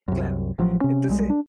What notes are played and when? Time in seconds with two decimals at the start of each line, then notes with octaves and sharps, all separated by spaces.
0.08 C2 F#2
0.58 A1 F3 F#3
0.81 C3 C#4
1.09 B1 G3 G#3
1.30 D4